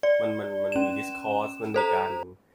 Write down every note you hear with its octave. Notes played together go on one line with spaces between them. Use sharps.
D5
C#4 E7
A4 C5 A#5